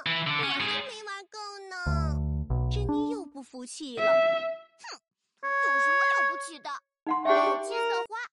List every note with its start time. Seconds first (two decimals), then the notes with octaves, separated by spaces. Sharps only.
0.06 E3
0.27 D3 D4
0.43 C#4
0.60 G#2 G#4
1.86 D2
2.50 B1
2.89 D4
3.99 E5
5.44 C#5
7.07 D#4 F#5 C6
7.25 D4 G4 E5 G5 C#6
7.46 G4
7.68 A#4